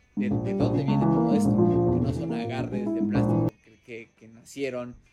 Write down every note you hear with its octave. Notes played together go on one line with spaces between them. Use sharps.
G#2
A#1
G3
A#1
C#3
C#2
E3
A#3
G#2
A#1
F3
A#1
E2
F1
E3
A#3
A#2
A#1
G#3
E4
G#2
A#1
E3